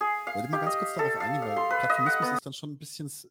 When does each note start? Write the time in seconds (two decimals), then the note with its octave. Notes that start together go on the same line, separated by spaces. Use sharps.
0.01 G#4
0.27 F5
0.53 G4
0.66 D#5
0.99 A4
1.20 F5
1.42 F5
1.56 C6
1.70 B4
1.90 D#5
2.06 F#5
2.22 B3